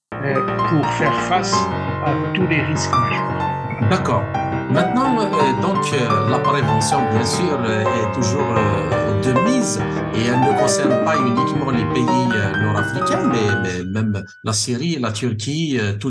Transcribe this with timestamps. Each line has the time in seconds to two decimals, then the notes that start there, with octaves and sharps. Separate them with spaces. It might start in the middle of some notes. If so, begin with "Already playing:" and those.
0.12 A#1
0.29 G3
0.35 D#6
0.48 A#1
0.59 C6
0.64 A#1
0.83 A#1 A#5
1.00 A#2
1.06 C6
1.18 A#1
1.35 G3
1.52 F#2 C6
1.71 F#1
1.87 F#1
2.06 D#3
2.24 D#3
2.40 F#1
2.59 F#1
2.75 F#2
2.93 F#1 D6
3.11 F#2
3.17 C6
3.29 F#1
3.40 A5
3.47 F#1
3.64 F#1
3.82 F#1
3.99 F#1
4.17 F#1
4.34 C2 G5
4.52 C2
4.69 G3
4.75 D#5
4.80 F#5
4.87 C2
5.04 D#3 A5
5.22 G3
5.33 C6
5.40 C2 A#5
5.57 G3
5.74 D3 C6
5.92 D3
6.10 F#3 D6
6.28 D3
6.44 D3 C6
6.62 D2
6.68 A5
6.81 D2
6.92 G5
6.98 D3
7.15 F#2
7.33 F#2
7.51 F#3
7.68 F#3
7.85 F#2 C5
8.04 F#2
8.21 F#3
8.39 F#2
8.56 D#2 C5
8.73 D#2
8.91 D#2 D5
9.09 G3
9.26 G3 D5
9.36 C5
9.44 D#3 D5
9.61 G3
9.79 D#2
9.96 A1
10.14 G3
10.32 A1 A5
10.42 G5
10.50 G3 F#5
10.58 D#5
10.67 G3 D5
10.84 A2
10.90 D#5
11.02 A2
11.14 D6
11.20 G3
11.37 D#3 C6
11.55 D#2
11.73 D#2
11.90 D#3
12.08 F#3 A#5
12.25 F#3
12.31 F#6
12.43 D#2
12.54 G6
12.60 D#2
12.77 C2 F#6
12.96 F#3
13.01 D#6
13.12 C2
13.24 D#6
13.31 A#2
13.49 F#6